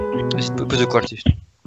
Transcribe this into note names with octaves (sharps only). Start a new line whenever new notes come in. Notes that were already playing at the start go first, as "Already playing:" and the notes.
Already playing: G#3 B4
B2
F#3
B2
F#3 B4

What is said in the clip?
Depois eu corto isto.